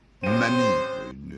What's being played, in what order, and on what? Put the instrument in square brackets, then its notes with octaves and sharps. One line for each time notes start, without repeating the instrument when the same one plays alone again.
[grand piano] A1 D#7 [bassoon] C4 [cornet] C5